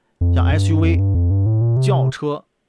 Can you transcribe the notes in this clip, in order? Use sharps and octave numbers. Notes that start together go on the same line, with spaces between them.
F2
G2
F2
G2
F2
G2
A2
A#2
C3